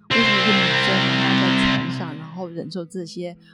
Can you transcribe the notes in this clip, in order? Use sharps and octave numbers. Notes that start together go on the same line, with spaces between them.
C2 C4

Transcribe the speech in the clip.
为什么一个女生然后要在船上，然后忍受这些？